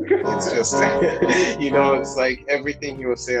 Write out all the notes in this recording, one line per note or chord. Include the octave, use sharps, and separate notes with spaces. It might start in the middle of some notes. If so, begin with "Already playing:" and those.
F#2 C#3 G#3
F#2 C#3 G#3
F#2 C#3 G#3
F#2 C#3 G#3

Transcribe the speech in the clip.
it's just you know, it's like everything he was saying.